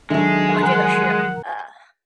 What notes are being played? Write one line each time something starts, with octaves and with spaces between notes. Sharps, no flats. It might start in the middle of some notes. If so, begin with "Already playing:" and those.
D#3 F#3 G#3 D4 A4 E5
F3 A#4 F#5 A#5